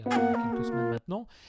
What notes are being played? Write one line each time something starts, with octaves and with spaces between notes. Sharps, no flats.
B3
G#5
A#3 F#5
A#4
F#4
F4